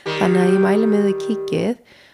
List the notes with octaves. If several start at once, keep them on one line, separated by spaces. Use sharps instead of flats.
D#3 G3 G4